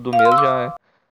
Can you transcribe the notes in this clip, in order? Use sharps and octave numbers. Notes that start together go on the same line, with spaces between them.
F5
F6
C6
E6
D6